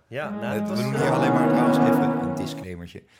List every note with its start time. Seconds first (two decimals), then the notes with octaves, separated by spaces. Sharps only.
0.24 G#3
0.96 B2 D#3 E3 A#3 B3 C#4